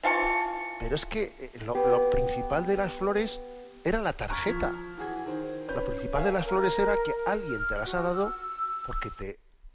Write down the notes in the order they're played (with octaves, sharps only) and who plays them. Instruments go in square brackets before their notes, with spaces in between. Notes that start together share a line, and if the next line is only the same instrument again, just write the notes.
[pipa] E3 F4 A5 C#6
[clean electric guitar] B3 B4 [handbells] G4 G5
[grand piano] A#5 C#6 F6 G#6 B6
F3
E3 F#4 G#4 G#6
D#3 C5
C#4 B4 G6
A#4 C#5 E5 F5 G#5
[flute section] A#4
F6
F#4
E6